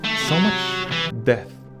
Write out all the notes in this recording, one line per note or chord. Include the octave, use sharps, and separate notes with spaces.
A3
F#3
E3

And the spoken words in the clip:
So much death